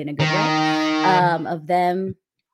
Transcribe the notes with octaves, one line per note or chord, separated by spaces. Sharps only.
D#3